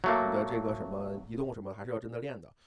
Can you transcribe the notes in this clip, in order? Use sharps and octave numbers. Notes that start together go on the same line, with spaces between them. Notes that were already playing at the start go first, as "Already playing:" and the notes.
F#3 A3 A#3